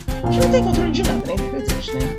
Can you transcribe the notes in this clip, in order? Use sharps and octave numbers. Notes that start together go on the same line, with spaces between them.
A#1 A#2 A#3